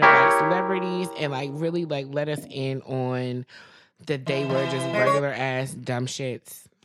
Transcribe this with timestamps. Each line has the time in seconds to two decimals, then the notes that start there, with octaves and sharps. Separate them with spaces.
0.02 E4 G4 A#4 C#5
4.26 E3
4.49 E3
4.93 G#3
5.06 C#5